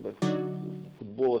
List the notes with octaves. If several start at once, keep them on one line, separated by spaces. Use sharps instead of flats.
D3 F#3 D#4 F#4 D5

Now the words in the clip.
так сказать, футбола,